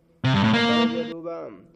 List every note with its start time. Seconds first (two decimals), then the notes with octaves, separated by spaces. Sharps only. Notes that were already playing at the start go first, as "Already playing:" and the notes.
0.24 C3
0.34 G2
0.44 A2
0.54 A#3